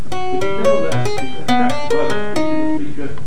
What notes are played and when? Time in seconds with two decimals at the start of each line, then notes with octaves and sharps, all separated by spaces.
0.12 F#4
0.41 G3
0.65 C#5
0.92 B2
1.05 G#4
1.18 G5
1.48 B3
1.70 D4
1.90 A#4
2.10 G#3
2.36 D#4